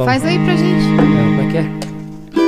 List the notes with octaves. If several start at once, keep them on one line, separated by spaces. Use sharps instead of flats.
D#3 G#3